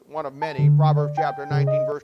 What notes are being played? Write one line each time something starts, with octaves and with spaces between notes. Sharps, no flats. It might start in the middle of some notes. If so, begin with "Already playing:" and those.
A5
D3
D5
G5
C#3
D#5